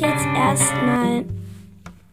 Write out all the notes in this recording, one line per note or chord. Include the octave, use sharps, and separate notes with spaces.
C#3 G3 D4
C#3 G3 D4